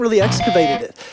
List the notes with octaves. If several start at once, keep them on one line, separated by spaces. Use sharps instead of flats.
B1
B4 F5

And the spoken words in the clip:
really excavated it.